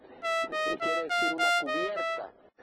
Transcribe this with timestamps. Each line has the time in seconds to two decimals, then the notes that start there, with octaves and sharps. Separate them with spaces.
0.23 E5
0.52 D#5
0.81 E5
1.10 F5
1.39 F5
1.68 D#5
1.97 E5